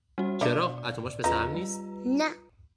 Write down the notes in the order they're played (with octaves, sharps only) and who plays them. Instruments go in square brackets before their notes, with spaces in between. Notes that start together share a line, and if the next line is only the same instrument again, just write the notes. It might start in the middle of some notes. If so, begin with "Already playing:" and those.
[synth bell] G3 F#4 [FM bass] C#4
[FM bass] B2 [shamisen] D4 E5 [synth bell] D5
[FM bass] E2 [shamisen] C#3 D#4 [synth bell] F4 B4 A#5
[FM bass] G3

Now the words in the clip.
چرا؟ اتماش مثل هم نیست؟ نه.